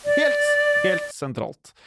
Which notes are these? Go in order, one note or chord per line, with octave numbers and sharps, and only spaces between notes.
D5